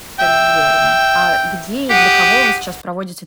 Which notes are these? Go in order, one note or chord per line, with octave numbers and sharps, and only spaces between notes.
E5 G5
G4 F#5 D#6